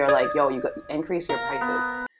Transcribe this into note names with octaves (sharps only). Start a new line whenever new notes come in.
D5 D#6 G#6
A#4 F5
B3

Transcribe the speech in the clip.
are like, "Yo, you increase your prices."